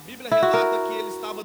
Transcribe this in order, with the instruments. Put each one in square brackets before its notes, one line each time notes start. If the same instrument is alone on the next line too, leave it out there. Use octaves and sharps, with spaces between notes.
[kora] E4
F#4
A#4